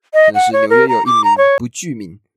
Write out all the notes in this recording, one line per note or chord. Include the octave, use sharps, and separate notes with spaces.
D#5
F#5
C#5
A#4
A#5
D6
A#5
C#5